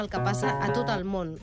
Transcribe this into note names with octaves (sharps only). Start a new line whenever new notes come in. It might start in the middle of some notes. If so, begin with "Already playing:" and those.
B2
C#3
C#3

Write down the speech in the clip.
el que passa a tot el món.